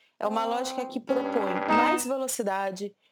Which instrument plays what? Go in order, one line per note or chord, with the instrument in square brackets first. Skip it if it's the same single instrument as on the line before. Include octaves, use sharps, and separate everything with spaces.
[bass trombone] C4
[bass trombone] G2 [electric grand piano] C#4
[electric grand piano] B3 A#5 E7 [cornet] D#4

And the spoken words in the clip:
é uma lógica que propõe mais velocidade,